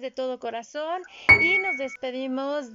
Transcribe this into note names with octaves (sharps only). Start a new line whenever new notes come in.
C#7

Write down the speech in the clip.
de todo corazón. Y nos despedimos